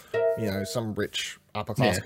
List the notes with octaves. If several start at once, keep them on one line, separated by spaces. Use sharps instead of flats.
A#4 E5